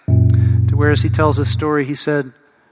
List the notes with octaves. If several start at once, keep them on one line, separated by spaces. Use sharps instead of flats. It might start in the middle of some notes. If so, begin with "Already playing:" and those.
F#2 A#2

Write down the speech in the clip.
to where, as he tells a story, he said,